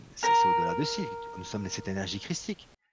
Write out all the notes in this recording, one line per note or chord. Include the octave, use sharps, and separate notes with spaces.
A#4 A#5